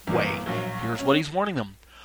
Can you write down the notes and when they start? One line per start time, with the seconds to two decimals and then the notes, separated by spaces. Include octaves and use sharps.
0.08 G1 E2 G3 A#3 A#4
0.46 A#1 F#3
0.99 C#4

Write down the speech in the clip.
way. Here's what he's warning them